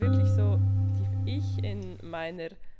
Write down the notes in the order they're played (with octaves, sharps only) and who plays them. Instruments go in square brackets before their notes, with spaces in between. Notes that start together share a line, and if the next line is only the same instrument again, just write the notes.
[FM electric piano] G2 C4